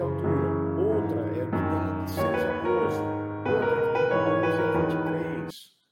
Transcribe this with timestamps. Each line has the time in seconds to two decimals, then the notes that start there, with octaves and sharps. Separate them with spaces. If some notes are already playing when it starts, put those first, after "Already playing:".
Already playing: F#2 C#3 E3
0.24 F#2 C#3 E3
0.89 G#2 E3
1.53 F#2 D#3
2.17 D#2 D#3 C#5
2.34 B4
2.50 B4
2.65 A#4
2.81 G#2 D#3
3.45 C#2 B2 B4
3.62 A#4
3.78 A#4
3.95 B4
4.11 G#2 E3 C#5
4.26 C#5
4.43 B4
4.58 A#4
4.74 E2 D#3 B4
5.06 B4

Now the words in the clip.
altura, outra é que tem de 6 a 12, outra que tem de 12 a 23,